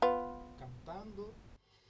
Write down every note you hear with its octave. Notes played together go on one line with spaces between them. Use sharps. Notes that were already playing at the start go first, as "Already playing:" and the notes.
B3 F4